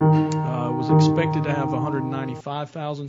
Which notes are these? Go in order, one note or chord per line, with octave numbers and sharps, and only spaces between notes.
D#3
D#3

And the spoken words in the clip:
uh, was expected to have 195,000.